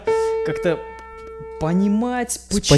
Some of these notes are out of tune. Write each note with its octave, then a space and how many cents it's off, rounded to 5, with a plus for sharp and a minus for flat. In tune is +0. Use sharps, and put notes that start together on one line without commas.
A4 +25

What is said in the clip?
как-то понимать, почему.